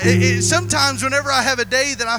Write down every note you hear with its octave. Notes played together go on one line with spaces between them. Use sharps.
G#2 F#3 F4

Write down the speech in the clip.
it, it, sometimes, whenever I have a day that I